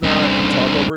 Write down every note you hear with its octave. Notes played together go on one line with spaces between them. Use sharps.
C2 D3